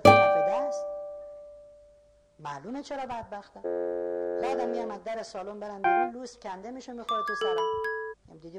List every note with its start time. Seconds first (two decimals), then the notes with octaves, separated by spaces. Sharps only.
0.05 D5 G5
3.64 F2
5.84 F4 G5
7.09 D6
7.28 G#6
7.41 A4
7.58 B5
7.84 G#6